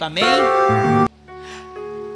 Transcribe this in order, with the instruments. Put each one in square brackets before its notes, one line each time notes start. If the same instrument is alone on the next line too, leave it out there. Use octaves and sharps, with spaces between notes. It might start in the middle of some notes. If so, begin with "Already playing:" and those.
[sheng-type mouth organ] F#4 F5 [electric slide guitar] A4 B4 C5
[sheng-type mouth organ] G4
[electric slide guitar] A2
D#3 A#3 F#4